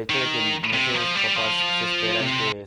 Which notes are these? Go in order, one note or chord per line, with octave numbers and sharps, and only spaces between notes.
D#3
C3
F3
G3
F3
C3